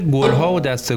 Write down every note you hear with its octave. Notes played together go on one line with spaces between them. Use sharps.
B2 G3 G#3 B4